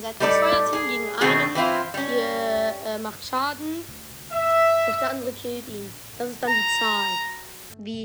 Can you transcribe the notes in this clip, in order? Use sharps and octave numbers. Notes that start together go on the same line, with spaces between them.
G3 D#4 A4 A#4 D5
G#4
B2 D#3 A3 C4 F#4 G#4
E3 C4 E4 F4
G3 C#4
E5
A#5